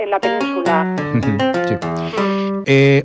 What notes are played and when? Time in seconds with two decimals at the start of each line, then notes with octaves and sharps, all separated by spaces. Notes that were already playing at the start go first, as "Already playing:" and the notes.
0.23 A#3
0.41 C#4
0.66 F#3
0.98 D3
1.23 C#3
1.39 C4
1.54 F3
1.82 E2
2.17 G3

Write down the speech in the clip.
en la península. sí. Mm.